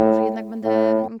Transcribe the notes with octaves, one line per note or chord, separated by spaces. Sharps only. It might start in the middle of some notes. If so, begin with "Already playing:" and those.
Already playing: A2
A2